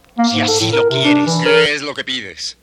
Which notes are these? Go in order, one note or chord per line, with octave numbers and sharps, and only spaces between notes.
A#3
G#2
A4
A2
A#4
C3
D4
E3
A#4